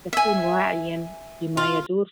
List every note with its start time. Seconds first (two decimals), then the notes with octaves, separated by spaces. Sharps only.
0.13 E5 G#5
1.57 F4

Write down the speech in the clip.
تكون واعيا بما يدور